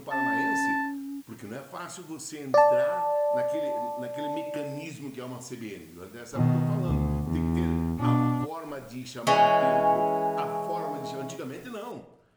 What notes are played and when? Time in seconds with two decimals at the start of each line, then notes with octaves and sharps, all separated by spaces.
0.11 C#4 A5
2.54 D5 A5
6.34 B2 D#3
6.86 D2
7.28 E2
7.99 B2 D4
9.27 E3 G#3 C#4